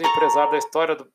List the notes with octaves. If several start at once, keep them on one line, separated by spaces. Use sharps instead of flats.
A4 A#4 A#5 C#6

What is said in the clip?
empresários da história do,